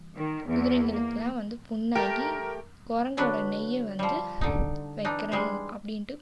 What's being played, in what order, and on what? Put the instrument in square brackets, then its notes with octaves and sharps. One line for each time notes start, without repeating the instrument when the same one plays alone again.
[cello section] D#3
E2
A#3
[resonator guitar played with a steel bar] A3 G4 [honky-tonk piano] A#4
[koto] D3 F#3 D4 B4
F3 G3
D3 D#4
E3 D4 D#4
G3 G#3 C5